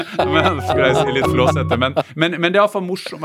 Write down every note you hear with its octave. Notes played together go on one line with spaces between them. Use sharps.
F#2 F#3 G#5
B5
F#5
D#2 C#3 F#3 D#5
G#4
B4
F#2 D#3 F#3 C#6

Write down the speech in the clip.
men skulle jeg si litt flåsete. Men, men, men det er iallfall morsomt.